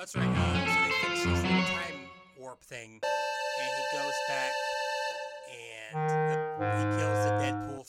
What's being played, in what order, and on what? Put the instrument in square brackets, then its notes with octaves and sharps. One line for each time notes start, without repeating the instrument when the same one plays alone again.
[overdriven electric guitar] B1
F2
C#4
A4
C5
F4
F2
F#3
C#5
[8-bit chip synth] C5 D5 A5
[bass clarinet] D#3
G#2